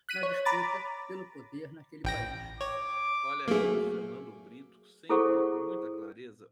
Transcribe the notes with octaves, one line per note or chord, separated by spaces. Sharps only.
F#6 B6 D#7
C#5
A#5 B5 D6 A6
A1 G5 A#6
C#5 D6
F#3 A3 A#3 G#4
E4 G#4 A4 C5 F#5 C#6